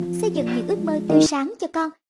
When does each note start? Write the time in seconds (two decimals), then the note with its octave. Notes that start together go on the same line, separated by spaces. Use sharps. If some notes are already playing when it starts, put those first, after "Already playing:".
Already playing: F3 C4
0.35 D4
0.77 G#3
1.09 D#3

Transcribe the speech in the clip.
xây dựng những ước mơ tươi sáng cho con,